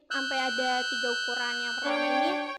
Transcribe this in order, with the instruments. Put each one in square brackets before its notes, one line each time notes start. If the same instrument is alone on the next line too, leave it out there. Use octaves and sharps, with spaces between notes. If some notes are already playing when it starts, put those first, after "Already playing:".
[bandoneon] E6 F#6 G6
[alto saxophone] D4 [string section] C#5 G5